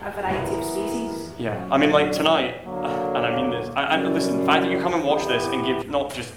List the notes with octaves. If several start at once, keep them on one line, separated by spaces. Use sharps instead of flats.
E3 B3 E4 A#4
A#2 F#3 C#4
D3 F#3 A#3
F#2 C#3 G3
E3 B3 E4 G4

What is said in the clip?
a variety of spaces? Yeah, I mean, like tonight, and I mean this. I, I, listen, the fact that you come and watch this and give not just